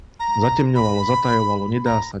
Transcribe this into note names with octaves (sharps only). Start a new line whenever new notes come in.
A#5
B5
A#5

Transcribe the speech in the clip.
zatemňovalo, zatajovalo, nedá sa,